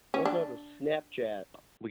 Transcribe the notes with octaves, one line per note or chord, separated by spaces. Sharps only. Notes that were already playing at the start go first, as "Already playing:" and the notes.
C#4
D4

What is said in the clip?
We also have a Snapchat. We